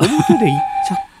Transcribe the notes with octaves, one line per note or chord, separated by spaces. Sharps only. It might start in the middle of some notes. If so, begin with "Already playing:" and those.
G5 G#5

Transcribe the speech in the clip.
表で言っちゃった。